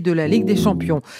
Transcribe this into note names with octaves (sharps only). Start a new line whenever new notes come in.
A2 F#3 A#3 D#4
E2 C3 F3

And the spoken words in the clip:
de la Ligue des Champions